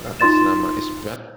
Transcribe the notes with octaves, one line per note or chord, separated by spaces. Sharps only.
D#4 F4 C6 A6 E7